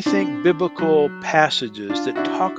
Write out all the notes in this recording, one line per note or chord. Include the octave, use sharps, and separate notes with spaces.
C4 D4
F#3
D4 F4
D4 E4 F#4